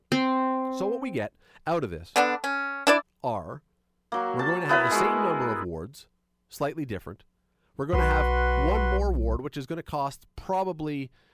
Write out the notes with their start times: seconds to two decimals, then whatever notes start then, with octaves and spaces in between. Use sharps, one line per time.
0.12 C4
2.16 D3 B3 D4
2.44 C#4
2.87 D4 E4 D5
4.12 F#3 A#3
4.39 A5
4.69 B3 E4 A#4 B4
4.91 G#3 F#4
7.93 B1 F#4 B4 C6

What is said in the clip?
So what we get out of this are we're going to have the same number of wards, slightly different. We're going to have one more ward which is going to cost probably